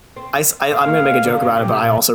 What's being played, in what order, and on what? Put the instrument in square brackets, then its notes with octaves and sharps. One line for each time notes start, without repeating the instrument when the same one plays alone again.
[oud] C4
[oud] C4 [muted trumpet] F5
[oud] A#3
G#3
A#3
D3
C3
G2
[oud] A#2 [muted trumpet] G4
[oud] C3
A#2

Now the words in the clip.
I, I going to make a joke about it but I also